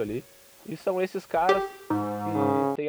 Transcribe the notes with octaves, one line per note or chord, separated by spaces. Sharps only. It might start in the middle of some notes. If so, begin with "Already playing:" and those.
G4
G#2
C#3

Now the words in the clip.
ali. E são esses caras que têm